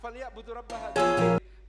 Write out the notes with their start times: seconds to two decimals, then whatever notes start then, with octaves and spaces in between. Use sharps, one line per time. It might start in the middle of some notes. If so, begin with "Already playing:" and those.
0.70 C#3
0.96 F3 B3 G#4 C5 C#5 G#5 E6
1.17 A#2 F3 F4 G4 A#4 F5